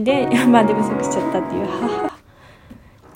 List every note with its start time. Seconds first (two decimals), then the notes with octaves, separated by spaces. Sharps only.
0.08 E3 F#4
0.13 C#3
0.20 D#4
0.45 C#4
0.57 A#3
0.69 G#3
0.82 A#3
0.89 C#4
0.93 B3
1.06 E4
1.16 D#4
1.25 E4
1.55 A#2 F#3
1.82 G#4
1.92 F#4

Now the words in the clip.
で まあ寝不足しちゃったっていうはは